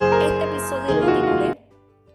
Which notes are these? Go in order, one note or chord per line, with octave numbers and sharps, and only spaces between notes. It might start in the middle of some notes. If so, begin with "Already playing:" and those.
Already playing: F#1 F#2 C#3 G#4 C5
A#4
F1 D#2 D#3 G#4
F4
F#4
F#4
F4